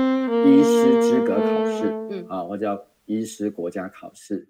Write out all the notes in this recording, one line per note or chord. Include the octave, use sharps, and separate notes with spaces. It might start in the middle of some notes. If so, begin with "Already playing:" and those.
Already playing: C4
A#3
A3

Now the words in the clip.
医师资格考试。嗯，啊，或叫医师国家考试。